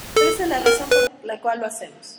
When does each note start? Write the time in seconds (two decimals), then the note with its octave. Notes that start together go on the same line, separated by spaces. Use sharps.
0.16 A4
0.66 A#4
0.91 B4